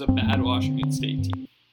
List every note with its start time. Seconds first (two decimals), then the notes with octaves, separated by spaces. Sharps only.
0.08 G2 C4
0.22 G2 A3
0.37 C4
0.45 G2
0.64 D3
0.82 D3
1.00 D3
1.18 G2